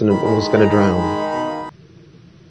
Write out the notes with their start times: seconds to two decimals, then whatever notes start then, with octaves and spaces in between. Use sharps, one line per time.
0.10 D#3 B5
0.25 G#3 B5
0.40 D#3 B5
0.55 D#4 A#5
0.70 D#3 B5
0.86 G#3
1.01 D#3
1.16 D#4
1.31 B2 B5
1.46 A#3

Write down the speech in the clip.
and was going to drown.